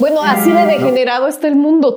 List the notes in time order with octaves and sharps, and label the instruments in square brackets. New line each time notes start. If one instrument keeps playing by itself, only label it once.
[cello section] F#3 G4 F5 [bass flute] G#3